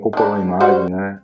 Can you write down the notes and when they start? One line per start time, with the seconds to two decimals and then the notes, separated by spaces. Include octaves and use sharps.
0.13 D#3 D4
0.60 G3 F#4 C5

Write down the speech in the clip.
compor uma imagem, né?